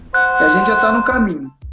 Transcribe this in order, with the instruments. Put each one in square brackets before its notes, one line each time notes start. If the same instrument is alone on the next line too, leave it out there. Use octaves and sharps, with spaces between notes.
[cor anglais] C5 [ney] F#5 [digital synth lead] F#6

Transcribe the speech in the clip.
E a gente já está no caminho.